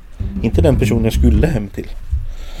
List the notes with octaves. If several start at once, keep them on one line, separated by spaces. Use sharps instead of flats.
G2
F2
F2
G#2
A#2
C#2
D#3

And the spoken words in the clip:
Inte den personen jag skulle hem till.